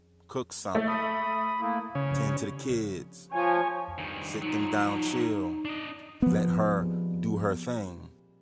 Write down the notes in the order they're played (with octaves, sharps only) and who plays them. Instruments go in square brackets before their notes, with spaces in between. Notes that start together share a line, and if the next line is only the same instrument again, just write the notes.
[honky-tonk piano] A3
[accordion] B5 D#6
A3 A#3 E4
[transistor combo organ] C#3
[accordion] F3 [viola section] C#5 G#5
[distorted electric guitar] G2 D#3
[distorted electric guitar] F3 F#3 [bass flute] D#4
[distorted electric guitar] D4 D#5
[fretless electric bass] F3 B3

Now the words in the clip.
cook something, tend to the kids, sit them down, chill, let her do her thing.